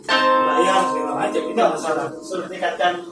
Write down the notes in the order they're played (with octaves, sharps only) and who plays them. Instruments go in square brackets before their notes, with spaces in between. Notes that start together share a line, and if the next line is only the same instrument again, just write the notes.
[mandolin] C4 D#4 C5 A5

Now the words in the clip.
berbayar segala macam itu Tidak masalah. Suruh tingkatkan